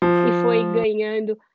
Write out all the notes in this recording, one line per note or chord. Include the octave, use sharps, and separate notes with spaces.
F3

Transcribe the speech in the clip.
e foi ganhando